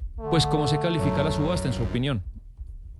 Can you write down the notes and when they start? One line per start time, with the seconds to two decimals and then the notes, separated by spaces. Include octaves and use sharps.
0.20 D3 A3
0.97 G1 F#2 F#3